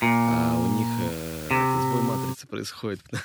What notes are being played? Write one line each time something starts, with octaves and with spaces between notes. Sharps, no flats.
A#2
C3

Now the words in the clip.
а, у них а, это сбой матрицы происходит,